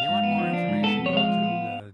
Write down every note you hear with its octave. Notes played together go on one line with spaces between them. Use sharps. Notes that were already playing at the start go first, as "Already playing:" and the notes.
Already playing: F5
G#2
B3
F3
D4
G#2
B3 A4
F2
C#5
G#3 F5
F3
B3